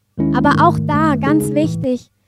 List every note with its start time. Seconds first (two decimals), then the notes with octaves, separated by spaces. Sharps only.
0.18 D#2 D#3 G#3 C#4 E4
0.54 G#2 D#3 A3
0.90 G#1 F#2 D#3 A3
1.26 C#3 G#3 D#4 G#4
1.63 A2 E3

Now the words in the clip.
Aber auch da, ganz wichtig,